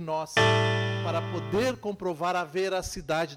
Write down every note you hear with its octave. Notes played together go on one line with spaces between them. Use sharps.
A2 G3 A3 D4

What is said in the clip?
nós, para poder comprovar a veracidade